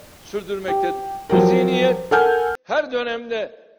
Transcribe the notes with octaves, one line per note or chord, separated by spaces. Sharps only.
G4
F3 F#3 G4 A#4
A4 A#4 F#5 G#5 F6 G6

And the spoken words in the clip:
sürdürmektedir. Bu zihniyet her dönemde